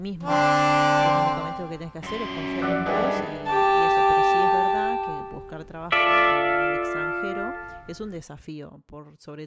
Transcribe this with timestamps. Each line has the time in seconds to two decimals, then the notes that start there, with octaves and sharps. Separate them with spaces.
0.23 D3 C4 D4
2.03 F#2 C6
2.62 F3 D5 F#5 E6 F#6
2.86 G2 D#3 G#4 B4 E5 G#5
3.46 G4 A5
5.92 F4 A4 D5 E5